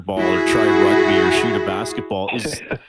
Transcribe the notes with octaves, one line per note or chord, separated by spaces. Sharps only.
E4 F#4 G#4